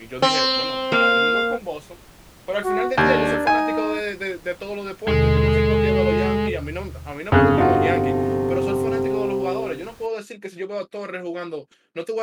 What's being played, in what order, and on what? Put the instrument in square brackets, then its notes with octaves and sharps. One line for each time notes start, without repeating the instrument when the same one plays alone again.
[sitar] C4
[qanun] A#3 [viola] F5
[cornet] F#4
[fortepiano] D#2 [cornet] D4
[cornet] D#4 [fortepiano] G#5
[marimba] D#2 B2 D3 [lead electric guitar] G#3 [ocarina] A4
[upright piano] G1 F2 [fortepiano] C#3 G#4 F#6
[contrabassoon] C3 [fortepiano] D#4 F4 F#4